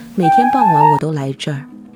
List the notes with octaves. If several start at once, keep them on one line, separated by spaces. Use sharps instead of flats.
G5
G#5
A5
A#5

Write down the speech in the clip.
每天傍晚我都来这儿，